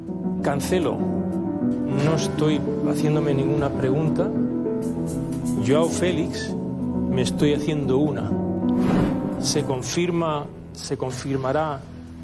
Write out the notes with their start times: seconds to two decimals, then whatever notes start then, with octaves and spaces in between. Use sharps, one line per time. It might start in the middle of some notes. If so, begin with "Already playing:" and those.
Already playing: A2 E3
0.08 F#3
0.24 F#3
0.39 G2
0.54 C4
0.69 G2
0.84 G1
1.00 F#3
1.15 G3
1.30 A2
1.46 D4
1.61 B2
1.77 D4
1.91 G3
2.07 D2
2.22 G3
2.37 D3
2.52 F#2
2.67 A3
2.83 D3
2.98 E2
3.13 E3
3.29 C3
3.44 A2
3.59 A1
3.74 G3
3.89 D3
4.05 E2
4.20 A3
4.35 B2
4.50 E4
4.65 A3
4.81 E2
4.96 E3
5.12 C3
5.26 C3
5.42 B3
5.57 G3
5.72 E2
5.88 F#1
6.03 C3
6.19 C3
6.34 A3
6.49 F#3
6.64 C3
6.79 B3
6.94 F#3
7.10 F#3
7.25 C4
7.40 A3
7.56 D3
7.70 C4
7.85 F#3
8.01 G2
8.17 G1
8.31 F#3
8.47 A2
8.62 B3
8.77 F#3
8.92 D3
9.08 C4
9.23 G3
9.38 C3
9.54 C4